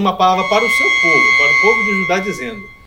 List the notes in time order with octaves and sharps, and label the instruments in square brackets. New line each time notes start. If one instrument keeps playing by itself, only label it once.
[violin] C#6 C7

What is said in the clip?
uma palavra para o seu povo, para o povo de Judá, dizendo: